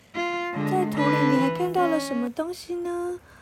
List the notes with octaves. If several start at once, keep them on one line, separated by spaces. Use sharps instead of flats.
F4
D3 G#3
D3 B4
E3
C#4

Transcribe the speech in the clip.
在土里，你还看到了什么东西呢